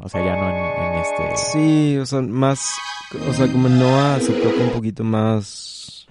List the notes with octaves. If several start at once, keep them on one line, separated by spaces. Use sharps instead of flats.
G#3 D4 G#5 C#6
G#5 B5 C#6 D#6 G6
D#2 C4 D#4 D#6 G6 C7
E5 F5 G#5 D#6 G6 A6
B3 C4 E4 G#4 A#4 B4